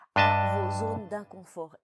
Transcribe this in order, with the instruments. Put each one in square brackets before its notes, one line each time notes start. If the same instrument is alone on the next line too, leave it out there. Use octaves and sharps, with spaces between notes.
[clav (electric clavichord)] G2 D4 D#5 E5 A5